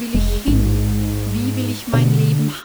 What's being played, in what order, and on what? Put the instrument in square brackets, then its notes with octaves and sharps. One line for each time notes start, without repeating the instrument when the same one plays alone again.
[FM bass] F1 [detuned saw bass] G#3
[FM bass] A1 [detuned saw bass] G#2
[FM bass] B2 [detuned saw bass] D3